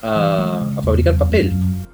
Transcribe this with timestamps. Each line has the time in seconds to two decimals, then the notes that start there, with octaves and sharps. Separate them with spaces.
0.16 E3
0.38 G#3
0.61 C#3
0.84 E2
1.06 F#2
1.29 F#2
1.51 F#2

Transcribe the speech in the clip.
a, a fabricar papel